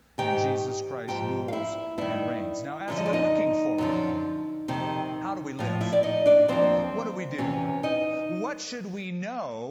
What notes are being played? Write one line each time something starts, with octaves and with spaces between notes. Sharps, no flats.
G#2 D#3 G4 G5
G#2 F3 G4 G5
F5
E4 E5
G2 D#3 E4 E5
F#2 D3 F3 E5
D#5
D5
D#4 D#5
F#2 D3 F3
F2 C3 D#3
A2 F3
E4 E5
D5
D#4 D#5
D4 D5
D#2 C#3 F3 C4 C5
E2 C3 E3 C#4 C#5
D#4 D#5